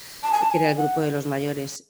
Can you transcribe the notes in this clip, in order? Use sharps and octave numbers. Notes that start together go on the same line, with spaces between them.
A5
G#5
A5
G#5
F#5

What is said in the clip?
que era el grupo de los mayores